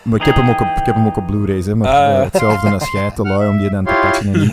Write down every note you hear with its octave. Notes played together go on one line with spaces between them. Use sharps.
E3 D#4 G#4 G5
F5 C6
C6
F#5 F6
E5
E4 F4 G4 C#5 F5 C6